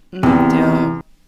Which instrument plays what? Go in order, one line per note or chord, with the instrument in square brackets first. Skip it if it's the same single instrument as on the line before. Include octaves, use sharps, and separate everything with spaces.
[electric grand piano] E2 [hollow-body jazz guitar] C3 E3